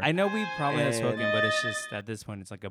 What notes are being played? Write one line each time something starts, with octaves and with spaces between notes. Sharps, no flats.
C5 G#5
D#5 A6